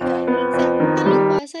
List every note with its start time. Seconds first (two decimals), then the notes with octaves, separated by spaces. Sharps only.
0.01 F2
0.27 B3
0.53 F2
0.80 D#3
1.06 G3